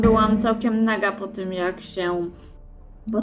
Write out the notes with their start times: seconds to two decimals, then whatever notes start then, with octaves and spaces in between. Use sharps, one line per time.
0.03 G#3 A#3